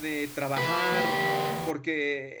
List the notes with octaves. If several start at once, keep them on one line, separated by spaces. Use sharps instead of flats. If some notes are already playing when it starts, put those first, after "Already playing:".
E3 B4
E2 G4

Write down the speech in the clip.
de trabajar? Porque